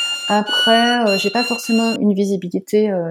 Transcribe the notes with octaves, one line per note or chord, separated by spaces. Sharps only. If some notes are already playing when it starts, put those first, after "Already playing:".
Already playing: F6
F#6
F6
F6
F6